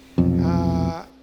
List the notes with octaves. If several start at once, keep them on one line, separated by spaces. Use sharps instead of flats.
F1 B1 F2